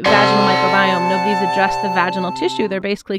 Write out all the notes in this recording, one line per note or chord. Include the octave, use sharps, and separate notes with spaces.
C3 C4 D5 F#5 A5 C6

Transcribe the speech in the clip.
vaginal microbiome. Nobody's addressed the vaginal tissue. They're basically